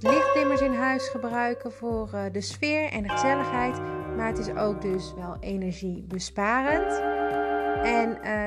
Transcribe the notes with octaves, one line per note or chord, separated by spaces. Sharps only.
C5 C#5
D#3 F#4 C5 D5 F5 G#5
D4 G#4 F5 G5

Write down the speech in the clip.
lichtdimmers in huis gebruiken voor uh, de sfeer en de gezelligheid. Maar het is ook dus wel energiebesparend. En uh,